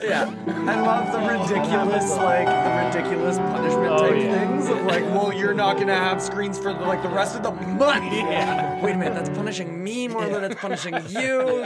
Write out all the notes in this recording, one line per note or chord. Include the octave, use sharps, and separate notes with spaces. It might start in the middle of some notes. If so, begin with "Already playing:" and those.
A3
A2
E3
A3
F#5
F#3 G5
F#5
G2
G5
A3
G5
A3 B5
A3 A5
G2 G5
G3 G5
G3
F#5
B2
C2 F#5
B2
C2
C3
F#3
D2
D2 B4
C3
C3
A3
F#3
C3
C3 A4
A3
F#3
G3
C3
C3
A5
G3 G5
C2
C2
G3
G3
C2
C2 A5
C2
C2
F#2
F#2
F#2
F#2 B5
B5
E3
G5
F#2
G5
D3 F#5
F#2
F#3
F#2
D3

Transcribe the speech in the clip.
Yeah, I love the ridiculous, happens like the ridiculous punishment Oh, type yeah. things of like, well, you're not gonna have screens for the like the rest of the month. Yeah. Wait a minute, that's punishing me more than it's punishing you.